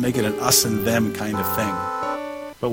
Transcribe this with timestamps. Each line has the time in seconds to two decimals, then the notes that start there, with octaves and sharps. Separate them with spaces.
0.11 D4 G4 G#4
0.63 F#2
1.33 F#2 C4 A4 B4
2.03 D4 C#5